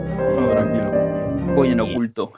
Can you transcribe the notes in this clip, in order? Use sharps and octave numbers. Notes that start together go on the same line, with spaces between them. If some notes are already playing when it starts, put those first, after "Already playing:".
Already playing: C2 E3 C#5
G3
C5
G2 C#5
C5
A#3
D#5
E3 D#5
G3
E3 D5
G2
C#2
F3
C5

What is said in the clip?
No, tranquilo. Voy en Y- oculto.